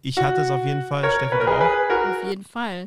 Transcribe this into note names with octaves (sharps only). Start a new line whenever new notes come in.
F#4
A#4 C#5
B4
A#4
G#4 B4
G#4 B4
F#4 A#4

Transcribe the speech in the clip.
Ich hatte es auf jeden Fall. Steffi, du auch? Auf jeden Fall.